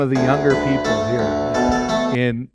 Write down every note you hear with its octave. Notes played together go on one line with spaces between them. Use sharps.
D2 G#4
D2 B4
A3 A4
D2
B2 A4
A4
A3 A4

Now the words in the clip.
of the younger people here in